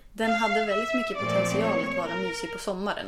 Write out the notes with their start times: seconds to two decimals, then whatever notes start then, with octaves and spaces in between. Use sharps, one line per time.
0.24 F5
0.70 E5
1.16 A#2 F3 A3 C4 D5
1.62 C#5
2.07 A#4